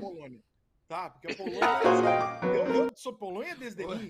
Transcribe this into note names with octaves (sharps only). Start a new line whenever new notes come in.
E5 F#5 A#5 B5 D#6 F6
A#2 F4 F#4 G#4 C5 G#5
D#5 F5 G5
D6
F#3 B3
C4 A#4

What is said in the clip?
Polônia. Tá? Porque a Polônia. eu, eu sou Polônia desde mim.